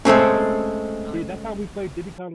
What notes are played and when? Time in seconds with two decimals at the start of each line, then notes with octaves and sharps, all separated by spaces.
0.05 G#3 A3 C4 C#4